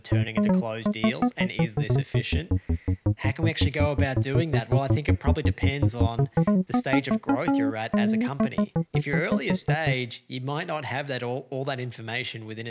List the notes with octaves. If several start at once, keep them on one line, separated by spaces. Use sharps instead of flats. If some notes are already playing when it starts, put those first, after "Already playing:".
A2
G#3
F#3
G#3
A3
B3
F#3
E3
D3
B2
C#3
B2
E2
F#2
E2
F#2
G#2
G#2
A2
F#2
F#2
F#2
A2
B2
B2
B2
A2
F#2
E2
F#2
F#2
G#2
F#2
C#3
E3
G#3
F#3
B3
C#4
A3
C#4
C#4
G#3
A3
B3
A3
G#3
E3
D3
E3
G#3
F#3
D3
C#3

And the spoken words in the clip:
turning into closed deals, and is this efficient? How can we actually go about doing that? Well, I think it probably depends on the stage of growth you're at as a company. If you're earlier stage, you might not have that all, all that information within a